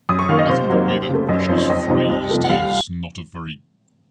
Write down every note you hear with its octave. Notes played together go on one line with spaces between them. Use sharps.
F#2 D#6
C#6
D#3 A#3 F5
D#5
C3 C5
F#3 A#3 D#4
D#2
C#3 A3
F#2 D#5
C#5
F3 C4 D#4 C5
C#5
F2 D#5
C3 F3 C4 D#4
C2
C3 F3 A3
F#5
C2 F5